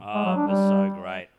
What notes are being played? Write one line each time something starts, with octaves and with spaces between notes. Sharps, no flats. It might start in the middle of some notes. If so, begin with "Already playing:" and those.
G#3
F#3
D4
G3